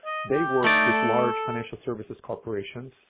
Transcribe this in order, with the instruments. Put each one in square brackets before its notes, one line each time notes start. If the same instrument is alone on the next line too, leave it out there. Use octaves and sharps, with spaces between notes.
[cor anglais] D#5
G4
[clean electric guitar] A3 D5 [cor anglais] D#4
[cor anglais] A4